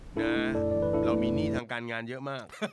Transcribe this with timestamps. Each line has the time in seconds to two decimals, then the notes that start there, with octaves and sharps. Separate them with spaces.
0.16 D4 E4 A4
0.36 A3
0.55 F#2 A4 D5
0.71 E3 D5
0.82 B4
0.93 D4 E4 A4
1.13 A3
1.32 F#2